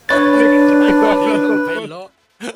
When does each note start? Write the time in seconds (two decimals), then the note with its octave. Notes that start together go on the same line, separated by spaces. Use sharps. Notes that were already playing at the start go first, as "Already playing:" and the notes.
0.09 D4 B4 C#5 A6